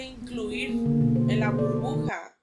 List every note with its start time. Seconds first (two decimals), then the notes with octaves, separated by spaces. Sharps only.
0.22 B3
0.34 B3
0.51 G#4
0.69 A#3
0.86 D3
1.01 B2
1.16 C5
1.29 B3
1.42 C5
1.59 D5
1.72 A4
1.94 D#3